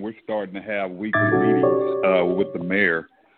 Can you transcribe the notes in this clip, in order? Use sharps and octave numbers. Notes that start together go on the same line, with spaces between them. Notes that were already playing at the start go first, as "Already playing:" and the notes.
A2 D#4 E5 D6 G#6 A6
B2 C#4 D#4 F#4 A4
G4 C#5 D5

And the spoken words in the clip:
We're starting to have weekly meetings uh, with the mayor